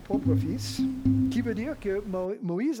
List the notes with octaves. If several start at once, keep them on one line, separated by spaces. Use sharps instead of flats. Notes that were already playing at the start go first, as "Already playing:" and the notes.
C#4
G#2 C4
C4
G#2 C4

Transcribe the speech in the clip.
propre fils, qui veut dire que Moïse